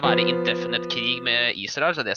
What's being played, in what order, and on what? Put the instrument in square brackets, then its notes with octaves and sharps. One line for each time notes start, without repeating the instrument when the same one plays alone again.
[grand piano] F3 B3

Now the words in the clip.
å være i indefinite krig med Israel. så det